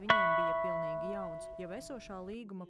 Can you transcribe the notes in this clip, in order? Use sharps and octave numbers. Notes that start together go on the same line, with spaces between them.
E5 B5 C#6 F#6